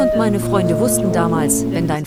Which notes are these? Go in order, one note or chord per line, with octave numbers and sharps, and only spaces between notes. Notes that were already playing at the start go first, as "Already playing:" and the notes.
Already playing: D#5
A#2
A#2
A3
A#2
A3
C#4
A#2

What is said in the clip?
und meine Freunde wussten damals, wenn dein